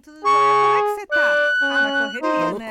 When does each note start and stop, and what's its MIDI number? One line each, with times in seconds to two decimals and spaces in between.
0.25 0.94 68
0.25 0.78 85
1.11 1.49 74
1.11 2.15 90
1.62 2.07 61
2.22 2.51 63
2.22 2.48 72